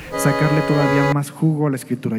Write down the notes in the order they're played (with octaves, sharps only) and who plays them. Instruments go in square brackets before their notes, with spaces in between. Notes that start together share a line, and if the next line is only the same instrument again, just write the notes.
[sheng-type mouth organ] C#4 G#4 B4 D#5
B4